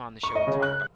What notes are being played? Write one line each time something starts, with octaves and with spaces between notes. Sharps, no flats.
C#6
D#5
C#3
F#6